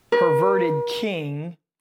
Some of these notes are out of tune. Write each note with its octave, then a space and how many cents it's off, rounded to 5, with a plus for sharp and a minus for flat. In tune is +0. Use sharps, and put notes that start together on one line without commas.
A#4 +45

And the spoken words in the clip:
perverted king